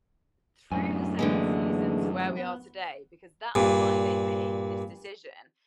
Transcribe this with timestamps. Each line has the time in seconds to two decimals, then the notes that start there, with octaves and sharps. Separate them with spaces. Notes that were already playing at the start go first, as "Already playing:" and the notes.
0.72 F#2 A2 B3 D4 G#5
1.19 D3 E3 G#3 A#3
2.37 B3
3.55 G2 A#2